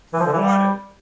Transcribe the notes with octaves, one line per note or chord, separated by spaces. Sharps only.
E3
F3
D3
E3
G3